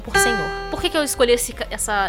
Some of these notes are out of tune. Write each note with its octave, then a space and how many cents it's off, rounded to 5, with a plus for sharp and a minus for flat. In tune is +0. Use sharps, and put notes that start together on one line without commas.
G4 +15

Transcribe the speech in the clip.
por senhor. Por que, que eu escolhi esse, essa,